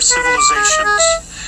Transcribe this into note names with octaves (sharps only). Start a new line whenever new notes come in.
B4
B4
D6
G#4
D#5
G#4
E5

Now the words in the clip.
civilizations